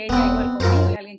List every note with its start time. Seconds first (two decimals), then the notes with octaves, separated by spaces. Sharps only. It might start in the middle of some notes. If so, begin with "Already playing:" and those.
0.09 E1 B3 C4
0.60 F#2 F4 A#4 C5